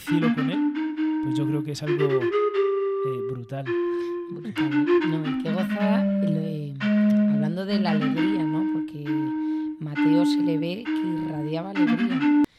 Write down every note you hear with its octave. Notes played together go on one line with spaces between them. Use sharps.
D4
A#3
C4
D4
D#4
D#4
F4
G4
G4
F4
G#4
G4
F4
D#4
D4
F4
D#4
C4
G#3
G#3
G#3
G3
G#3
G#3
G#3
C4
D#4
D#4
D4
D#4
D4
A#3
A#3
C4
D4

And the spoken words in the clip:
cielo con Él, pues yo creo que es algo eh, brutal. Brutal. No, y qué gozada, eh, hablando de la alegría, ¿no? Porque Mateo se le ve que irradiaba alegría.